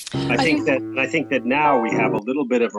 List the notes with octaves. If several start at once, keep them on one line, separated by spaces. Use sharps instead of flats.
C#2 F#2
A2
A#4 D5 G5 A5 C#6 G6
C3 D#3 G3 D4 F#4 A#4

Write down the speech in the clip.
I think that, and I think that now we have a little bit of a